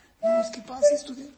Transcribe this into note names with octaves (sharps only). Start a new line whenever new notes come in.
E5
D5